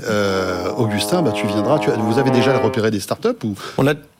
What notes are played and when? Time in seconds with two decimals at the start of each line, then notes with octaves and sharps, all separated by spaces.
0.16 G#2
1.97 A#2
2.27 C3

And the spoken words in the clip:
Euh, Augustin, bah, tu viendras. Tu as- vous avez déjà repéré des startups ou On a,